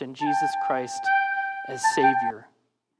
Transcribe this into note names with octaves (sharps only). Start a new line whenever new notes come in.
A5
G5
G5
A5
G5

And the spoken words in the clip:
in Jesus Christ as Savior.